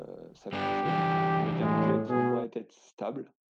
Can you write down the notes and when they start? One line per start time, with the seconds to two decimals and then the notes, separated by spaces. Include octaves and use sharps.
0.53 G3 B3 D4 G4
0.85 D3 E3 G3
1.61 A2 G#3
2.09 B2 G#4